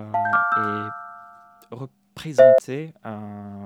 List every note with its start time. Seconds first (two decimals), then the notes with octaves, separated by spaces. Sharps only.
0.14 F5 A5
0.25 G6
0.33 D6 F6
0.52 E6 G6
2.38 C5 E5